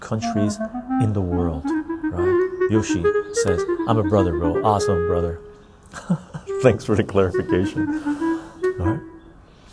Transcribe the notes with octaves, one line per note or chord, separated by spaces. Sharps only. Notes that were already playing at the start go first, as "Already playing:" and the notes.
A#3
A3
G#3
A3
B3
C4
C#4
B3
C4
C4
C#4
E4
D#4
E4
D#4
F4
F#4
F4
F#4
F#4
E4
D#4
G#4
G#4
A#4
G#4
G4
F4
E4
D4
D#4
E4
F4
D4
G4
A4
G#4
G4
F#4
E4
D#4
D#4
D4
D#4
D4
E4
F#4
E4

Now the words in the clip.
countries in the world, right? Yoshi says, "I'm a brother, bro. Awesome, brother." Thanks for the clarification. All right.